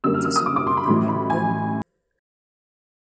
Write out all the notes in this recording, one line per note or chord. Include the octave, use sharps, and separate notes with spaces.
F#2 D3 G3 A#3 E6
F6
E6
D#6
D6
D6
C6
B5
A1 A2 F#3 A3 C6
B5
G#5